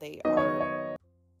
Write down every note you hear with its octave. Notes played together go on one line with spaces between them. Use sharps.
D#3 F#3 B3 D#4 D#5
C#5
C#5